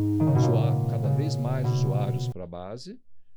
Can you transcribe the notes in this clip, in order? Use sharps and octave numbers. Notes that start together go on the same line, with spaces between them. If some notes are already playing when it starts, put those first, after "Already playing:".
Already playing: G#2
D#3
C#3
B2
A#2
C#3
B2